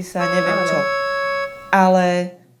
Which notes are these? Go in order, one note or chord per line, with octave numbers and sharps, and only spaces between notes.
C#5 E6